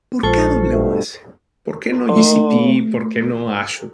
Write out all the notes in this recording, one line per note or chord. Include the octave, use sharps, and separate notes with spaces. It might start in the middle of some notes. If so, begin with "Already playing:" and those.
A#1 G#3 F4 A4 C5 C#6
G2 B2 A3
A3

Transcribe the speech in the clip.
¿Por qué AWS? ¿Por qué no GCP? Oh. ¿Por qué no Azure?